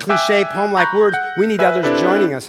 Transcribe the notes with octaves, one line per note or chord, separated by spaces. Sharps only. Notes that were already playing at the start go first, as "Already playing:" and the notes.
E5 G5 G#5 D6 E6 F#6
A#5 B5 C#6 F#6 G6 A#6
F#5 G6
B4 E5 G#5 F#6
C4 D4 E4 G4 A4 B4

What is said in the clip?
cliche poem like words, we need others joining us